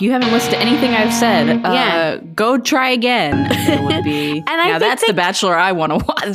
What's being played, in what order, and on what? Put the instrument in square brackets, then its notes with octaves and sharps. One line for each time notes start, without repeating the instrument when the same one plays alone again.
[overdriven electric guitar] A#3 F#4
[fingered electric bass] G2 A#2 E3 [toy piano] D4 [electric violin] G#5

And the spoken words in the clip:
You haven't listened to anything I've said. Uh, yeah, go try again. It would be. and I that's the Bachelor I want to watch.